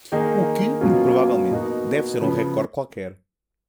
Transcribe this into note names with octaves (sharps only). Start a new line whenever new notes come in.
D#3 A#3 D#4 G#4
B2 F#3 A#3 C#4 F4
B2 A#3 D#4 F#4
C#3 F3 B3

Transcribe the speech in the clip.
o que, muito provavelmente, deve ser um recorde qualquer